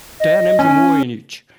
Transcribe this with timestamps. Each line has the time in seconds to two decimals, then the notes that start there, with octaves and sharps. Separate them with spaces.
0.20 D#5
0.59 C#4 G#5